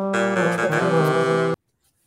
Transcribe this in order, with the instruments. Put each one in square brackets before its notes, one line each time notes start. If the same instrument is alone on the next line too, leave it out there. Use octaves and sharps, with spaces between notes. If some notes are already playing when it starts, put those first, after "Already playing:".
Already playing: [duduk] G3
[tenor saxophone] A#2
[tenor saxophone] A#2 [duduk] F#3
[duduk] E3
F3
[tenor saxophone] A#2
[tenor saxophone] A#2 [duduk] D#3
[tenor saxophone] C3 [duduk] F3
[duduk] E3
D#3
E3
E3